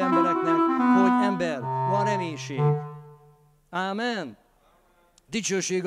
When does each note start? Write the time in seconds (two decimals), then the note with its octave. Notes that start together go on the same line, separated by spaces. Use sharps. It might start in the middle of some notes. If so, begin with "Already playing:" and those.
0.01 C4
0.12 E4
0.24 E4
0.35 F#4
0.46 E4
0.57 E4
0.68 C4
0.79 B3
1.57 C3
2.57 D3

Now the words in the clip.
embereknek, hogy ember, van reménység. Ámen. Dicsőség